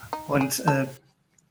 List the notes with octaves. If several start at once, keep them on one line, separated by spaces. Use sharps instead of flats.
D#4
G#4
A4